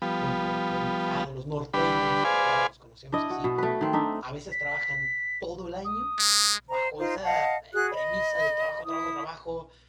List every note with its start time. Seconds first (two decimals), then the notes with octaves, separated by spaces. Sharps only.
0.02 F3 G3 B3
1.73 D3 G3 D4 G4 B4 B5
2.25 G#4 B4 C5 D5 F5 G#5
3.12 D4 E4 D#5
3.30 F#4
3.44 B2
3.58 A3 B4
3.81 D#3 C4
3.93 D4 D#4 E5
4.52 B6
5.85 D#6
6.19 G#3
6.68 C5 A#5
6.98 D#4 F4 C5
7.24 D#5 F5 F#5 A5
7.73 F#4 G#4 F#6
7.91 D#5 B5
8.85 E4 D#6